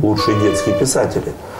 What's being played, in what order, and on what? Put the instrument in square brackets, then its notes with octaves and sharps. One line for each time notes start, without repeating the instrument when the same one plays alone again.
[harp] B4 C#6 D6 [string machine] D5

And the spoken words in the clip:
лучшие детские писатели,